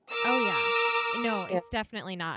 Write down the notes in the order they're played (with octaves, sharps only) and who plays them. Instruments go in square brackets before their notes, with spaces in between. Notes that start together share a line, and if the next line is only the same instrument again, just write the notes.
[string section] A#4 D6 E6 F6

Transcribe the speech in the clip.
Oh yeah. No, Yeah. it's definitely not.